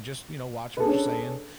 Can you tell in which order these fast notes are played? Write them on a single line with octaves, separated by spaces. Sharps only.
B4 A4 G#4 D4 C#4